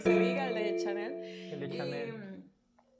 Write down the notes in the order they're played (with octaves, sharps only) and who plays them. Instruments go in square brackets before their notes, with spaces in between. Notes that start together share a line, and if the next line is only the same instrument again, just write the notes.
[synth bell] F#3 F4 A4 E5 D7